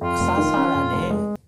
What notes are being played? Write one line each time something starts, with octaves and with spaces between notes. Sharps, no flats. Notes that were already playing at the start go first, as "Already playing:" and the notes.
F2 F4
F1
D#3
C#4
F2
F1
G#3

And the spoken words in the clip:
အစားစားတာနဲ့